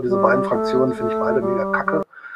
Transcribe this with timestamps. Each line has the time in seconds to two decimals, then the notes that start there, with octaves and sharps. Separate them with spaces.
0.08 G3
0.52 A3
0.97 A3
1.41 G3
1.85 G3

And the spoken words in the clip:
Diese beiden Fraktionen finde ich beide mega kacke.